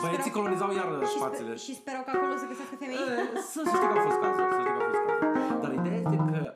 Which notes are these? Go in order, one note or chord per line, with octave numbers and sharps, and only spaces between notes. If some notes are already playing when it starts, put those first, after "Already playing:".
Already playing: F4
F#4
F#4
G#4
F#4
F4
F#4
G#4
G#4
F#4
F#4
F#4
F#4
G#4
A#4
G#4
A#4
D#4
C4
A#3
F3
D#3
D#3